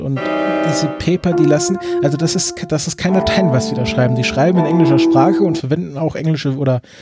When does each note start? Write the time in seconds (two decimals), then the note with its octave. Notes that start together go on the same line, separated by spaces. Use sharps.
0.16 E3 F#3 G3 C4 D#4
1.32 F4
3.08 D3 G3 A3
4.55 B2 E3 A5 B5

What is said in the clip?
Und diese Paper, die lassen, also das ist, das ist kein Latein, was sie da schreiben. Die schreiben in englischer Sprache und verwenden auch englische oder